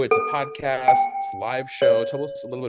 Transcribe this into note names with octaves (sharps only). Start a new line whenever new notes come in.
A4
G5
C#5